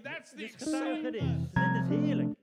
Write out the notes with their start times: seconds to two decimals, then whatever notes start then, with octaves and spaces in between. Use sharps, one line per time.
0.66 D#4
1.21 F2 C3 E3
1.56 C3 F3 G3 C4 A#5 G#6
1.91 A3 D4